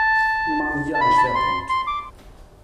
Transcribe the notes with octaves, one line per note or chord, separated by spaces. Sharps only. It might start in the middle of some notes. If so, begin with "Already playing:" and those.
Already playing: A5
A5
B5
A5
B5
C6
C6
D6